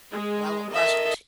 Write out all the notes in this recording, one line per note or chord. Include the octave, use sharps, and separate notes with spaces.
G#3 G#4
D#3 A4 D#5 E5